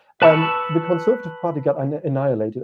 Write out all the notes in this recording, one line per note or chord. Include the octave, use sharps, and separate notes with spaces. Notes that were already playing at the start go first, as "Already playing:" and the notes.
B4 A5 B5 C#6 E6